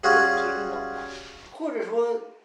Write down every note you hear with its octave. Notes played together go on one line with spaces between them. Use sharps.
G3 C#4 F4 F#4 G#4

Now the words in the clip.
就体育运动是吗？或者说